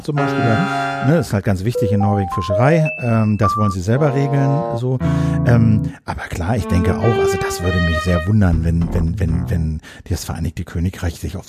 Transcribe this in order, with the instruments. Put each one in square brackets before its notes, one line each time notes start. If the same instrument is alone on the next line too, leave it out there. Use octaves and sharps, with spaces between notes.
[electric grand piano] C#3 [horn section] G4 F5
[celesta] B4
G5
C6
D#5
E7
D6
[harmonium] A#2
[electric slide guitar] E2 C#3
[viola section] A3
G4
D#5
[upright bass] A2 E3
D1
A2
B1